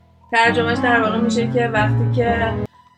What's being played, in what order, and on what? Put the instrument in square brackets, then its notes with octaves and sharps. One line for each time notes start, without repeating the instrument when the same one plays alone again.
[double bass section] G2 D#3 F#3
C4 C#4
F#3 A3
C3
A#1 C#3
E2 G2 A#2 G#3 B3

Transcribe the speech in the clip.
ترجمهش در واقع میشه که وقتی که